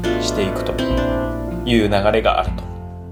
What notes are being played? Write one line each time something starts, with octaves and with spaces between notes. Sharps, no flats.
B2 A3 D4 F4
C4 E4
D4